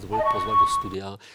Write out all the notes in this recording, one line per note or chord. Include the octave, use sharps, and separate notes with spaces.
A5
D#5
C#6